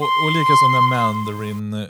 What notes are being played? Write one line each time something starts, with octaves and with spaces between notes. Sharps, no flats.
C6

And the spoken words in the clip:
Och, och likaså när Mandarin,